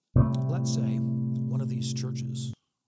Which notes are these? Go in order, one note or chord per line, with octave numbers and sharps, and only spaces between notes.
A2 C3 G3 A3